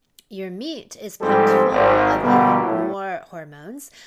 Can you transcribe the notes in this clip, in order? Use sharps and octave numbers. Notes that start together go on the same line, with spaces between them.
G#2 F3 G3 C4 G4 A4
G#1
B2 D3 G3 A#3 B3
A2